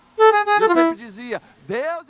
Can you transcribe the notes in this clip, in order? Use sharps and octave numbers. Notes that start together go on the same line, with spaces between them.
A4
G#4
G#4
A4
F4
E4